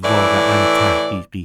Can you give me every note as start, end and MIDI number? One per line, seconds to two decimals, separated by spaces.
0.03 1.19 45
0.03 1.19 52
0.03 1.19 74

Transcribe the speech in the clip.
واقعا تحقیقی